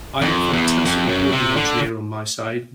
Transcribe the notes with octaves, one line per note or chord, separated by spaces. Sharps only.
F2
E2
F2
F#2
C3
D3